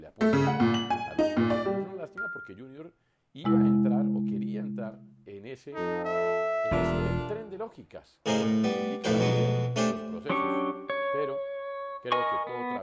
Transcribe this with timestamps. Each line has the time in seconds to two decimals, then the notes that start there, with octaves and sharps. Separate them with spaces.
0.21 A3
0.33 C#3
0.47 F#5
0.60 A#2
0.74 F#7
0.90 G#5
1.19 D#4
1.37 A#2
1.50 D5
1.65 G3
2.18 F6
3.44 C3 G#3 E4
5.75 F2 D#4 A4
6.05 E5
6.71 E1 B2 G3 D4 F4 A4 A#4
8.26 A2 C#3 G#4 A#4 C5 D#5
8.42 A2
8.64 G3 B3
9.04 B1 F2 A2 B4 C5 G5
9.19 F2 B2 F#3 G#3 B3
9.76 A3 C#4 D4 G4 C5
10.30 F#3 C#4 D4 G4 C#6
10.90 C#5
12.12 A#4 D#5 G#5 C#6
12.47 B3